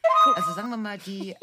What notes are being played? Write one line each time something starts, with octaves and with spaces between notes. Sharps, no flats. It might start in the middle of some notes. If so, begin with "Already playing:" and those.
E5
C6
D#6